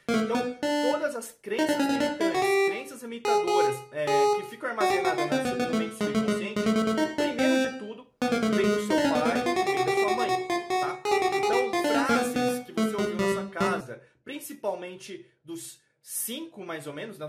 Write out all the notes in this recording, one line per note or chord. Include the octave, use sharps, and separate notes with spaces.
A#3
A3
B3
D4
D#4
D4
C#4
C#4
D4
E4
F#4
G4
G#4
G#4
G#4
F#4
G4
F#4
F4
C4
B3
B3
A3
G#3
A3
G#3
G#3
A3
A3
A3
D#4
D4
C4
B3
A#3
A3
G#3
G#3
D#4
D4
C#4
B3
A#3
B3
F4
F#4
G4
F#4
G4
G4
F#4
F#4
F#4
F4
F#4
G#4
G4
F#4
G4
G#4
G4
F4
D4
C#4
A#3
B3
B3
A3
G#3
G3
G3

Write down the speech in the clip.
Então todas as crenças limitantes, crenças limitadoras é, que ficam armazenadas na, no mente subconsciente, o primeiro de tudo vem do seu pai e vem da sua mãe, tá? Então, frases que você ouviu na sua casa, principalmente dos 5 mais ou menos, né,